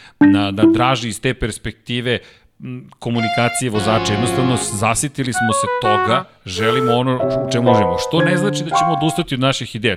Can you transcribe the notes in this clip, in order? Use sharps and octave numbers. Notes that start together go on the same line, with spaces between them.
D4 G6 A#6
E4
F5
G#1 F3 C#4 F4 F#4 G#4
F#5
C#5
B4
F#4
F#3
A4
C3 C#5 E5
B4 C5 D#5 F#5 A5 B5
D3 C5 G#6
F5 G5 C6 C#6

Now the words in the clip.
na, na draži iz te perspektive komunikacije vozača. Jednostavno, zasitili smo se toga, želimo ono u čemu užimo. Što ne znači da ćemo odustati od naših ideja.